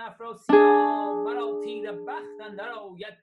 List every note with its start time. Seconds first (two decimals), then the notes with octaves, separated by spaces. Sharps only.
0.49 D4 G#4